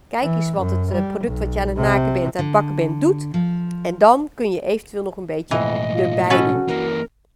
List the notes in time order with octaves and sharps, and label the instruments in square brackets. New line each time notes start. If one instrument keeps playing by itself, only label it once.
[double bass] E3
F#2
G3
B1
C3
[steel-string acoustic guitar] D3
F3
[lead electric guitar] B1 A2 [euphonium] F2 [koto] E3 [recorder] D#5
[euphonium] F4
[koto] C#4 A4 B4 [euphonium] F#4
[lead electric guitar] E3 A#3 [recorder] A#4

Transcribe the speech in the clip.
Kijk eens wat het uh, product wat je aan het maken bent, aan het bakken bent, doet. En dan kun je eventueel nog een beetje erbij doen.